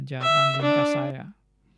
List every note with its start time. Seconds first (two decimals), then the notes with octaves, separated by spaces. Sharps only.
0.22 E5
0.62 D4